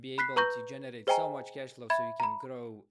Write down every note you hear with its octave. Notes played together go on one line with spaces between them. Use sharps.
B5 F#6 B6 C7
B4 A#5 C#6 G6 A#6
G#4 C5 D#5 G5 G#5 A#5
E5 B5 G#6
A#5 B5